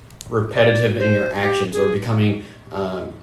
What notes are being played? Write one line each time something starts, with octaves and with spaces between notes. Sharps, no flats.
D5
C5
G4
G#4